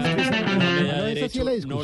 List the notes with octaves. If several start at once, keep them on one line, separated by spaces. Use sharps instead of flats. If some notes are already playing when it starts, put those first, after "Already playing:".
E3
C4
A3
G3
F3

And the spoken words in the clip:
da- Es que esa no la no le Ah, da sí derecho, es la no